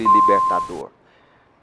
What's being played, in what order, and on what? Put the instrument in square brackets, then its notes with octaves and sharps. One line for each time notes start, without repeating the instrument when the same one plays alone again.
[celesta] C6